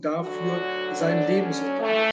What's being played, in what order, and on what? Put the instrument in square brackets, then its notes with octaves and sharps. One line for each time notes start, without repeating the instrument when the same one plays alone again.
[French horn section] D2 D3 F#3 F#4
D4
C#4
E3 A3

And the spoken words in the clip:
dafür, seinen Lebensunterhalt